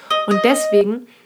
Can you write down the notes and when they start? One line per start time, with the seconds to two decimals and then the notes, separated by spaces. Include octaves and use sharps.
0.10 D#5
0.31 D#5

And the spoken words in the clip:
Und deswegen